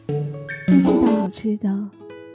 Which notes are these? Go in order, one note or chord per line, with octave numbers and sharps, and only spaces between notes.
D3
G6 A6 C#7
F#3 C#4
C4 D4 E4 G#4
A3 D4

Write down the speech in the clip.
在吃到好吃的，